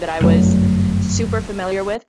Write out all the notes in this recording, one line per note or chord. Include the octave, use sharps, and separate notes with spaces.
G1 F#2 F#3 A3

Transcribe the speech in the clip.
that I was super familiar with